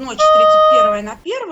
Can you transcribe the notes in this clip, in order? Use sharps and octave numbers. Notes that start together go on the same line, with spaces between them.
D#5